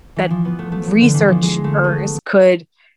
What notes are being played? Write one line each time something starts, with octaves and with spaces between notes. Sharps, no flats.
E3
F3
B3
A3
A3
F3
D3
E3
F3
G#3
A3
B3